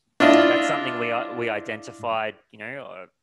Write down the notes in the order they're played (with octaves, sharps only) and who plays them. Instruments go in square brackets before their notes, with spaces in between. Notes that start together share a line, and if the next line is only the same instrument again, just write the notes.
[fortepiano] D4 E4 F4 D#5